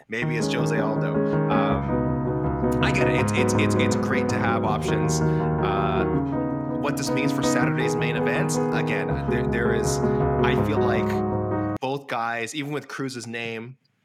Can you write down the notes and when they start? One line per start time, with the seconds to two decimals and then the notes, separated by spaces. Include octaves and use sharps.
0.22 D#3
0.40 G#3 C#4
0.59 D#3
0.77 G#3 C#4
0.96 D#3
1.14 G#3 C#4
1.33 D#3
1.51 G#3 C#4
1.70 C#2
1.88 B2 B3 D#4
2.07 C#2
2.25 B2 B3 D#4
2.44 C#2
2.62 B2 B3 D#4
2.81 C#2
2.99 B2 B3 D#4
3.18 G#2
3.36 F#3 B3
3.55 G#2
3.73 F#3 B3
3.92 G#2
4.10 F#3 B3
4.29 G#2
4.47 F#3 B3
4.66 D#2
4.84 D#3 F#3
5.03 D#2
5.21 D#3 F#3
5.40 D#2
5.58 D#3 F#3
5.77 D#2
5.95 D#3 F#3
6.13 C#3
6.32 B3 D#4
6.50 C#3
6.69 B3 D#4
6.88 C#3
7.07 B3 D#4
7.25 C#3
7.43 B3 D#4
7.62 D#3
7.80 B3 G#4
7.99 D#3
8.17 B3 G#4
8.36 D#3
8.54 B3 G#4
8.73 D#3
8.91 B3 G#4
9.09 C#2
9.28 B2 G#3
9.47 C#2
9.65 B2 G#3
9.84 C#2
10.02 B2 G#3
10.20 C#2
10.39 B2 G#3
10.57 G#2
10.76 F#3 D#4 F#4
10.94 G#2
11.13 F#3 D#4 F#4
11.32 G#2
11.50 F#3 D#4 F#4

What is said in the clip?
Maybe it's Jose Aldo. Um, I get it. It's it's it's it's great to have options. What this means for Saturday's main event, again, there, there is, I feel like both guys, even with Cruz's name